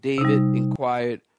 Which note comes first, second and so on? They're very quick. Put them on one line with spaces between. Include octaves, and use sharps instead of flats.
C3 D#4 G3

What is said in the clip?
David inquired